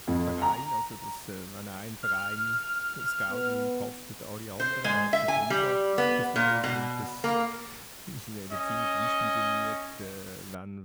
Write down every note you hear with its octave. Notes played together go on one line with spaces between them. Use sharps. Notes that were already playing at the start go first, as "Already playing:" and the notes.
F2
A#5
F6
B3
C5
G#3
E5
G#5
G3
B3
A#2
B2
A#3
C#4 D#5